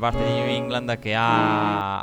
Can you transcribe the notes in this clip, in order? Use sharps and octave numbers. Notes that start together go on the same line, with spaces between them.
B2 A#3 C#4 G#4 C#5
E3 G#3 D#4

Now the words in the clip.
parte di New England che ha